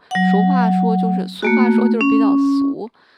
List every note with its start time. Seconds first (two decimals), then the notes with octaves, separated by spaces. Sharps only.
0.11 F#3 F#5
1.42 A3 A#3 F#4
2.01 C#4